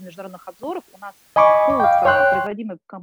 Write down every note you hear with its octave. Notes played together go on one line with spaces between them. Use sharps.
D#5 G#5 B5 C#6 D6
F5 G5
C#5 G5 C6 F#6